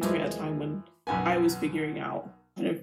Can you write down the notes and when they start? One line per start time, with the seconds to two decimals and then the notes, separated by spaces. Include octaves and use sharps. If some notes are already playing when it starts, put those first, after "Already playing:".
0.01 D#2 E3 F3 G#3
1.07 B1 F#2 B4 F#5 G#5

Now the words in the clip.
to me at a time when i was figuring out kind of